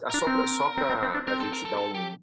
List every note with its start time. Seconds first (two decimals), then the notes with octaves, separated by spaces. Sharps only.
0.10 D4 A#4
0.27 C4
0.77 C4
0.90 C4
1.03 C4
1.14 D4
1.27 C4 A#4
1.40 A4
1.53 A#4
1.65 A4
1.77 A4
1.94 G4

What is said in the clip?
só para só a gente dar um,